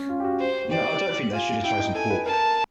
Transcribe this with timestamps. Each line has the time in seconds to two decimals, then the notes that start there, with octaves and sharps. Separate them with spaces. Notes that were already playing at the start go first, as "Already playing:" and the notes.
Already playing: C#4
0.09 F4
0.20 G4
0.24 F#4
0.40 C5
0.71 G4 D5
1.33 F4 G#5
1.63 E4 G5
1.79 D#4
1.95 A4 G#5
2.10 B4
2.26 A#4 A5